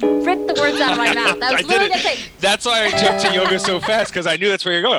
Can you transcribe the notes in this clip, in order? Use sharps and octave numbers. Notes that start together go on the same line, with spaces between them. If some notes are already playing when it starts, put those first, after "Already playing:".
D4 D#4 G#4 B4
G3 E5 G#5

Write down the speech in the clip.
ripped the words out of my mouth. That was literally the thing. That's why I jumped to yoga so fast because I knew that's where you're going.